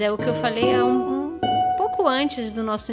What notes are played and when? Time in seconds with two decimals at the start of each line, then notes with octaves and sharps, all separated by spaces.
0.19 D#3
0.62 F#4
1.43 F#5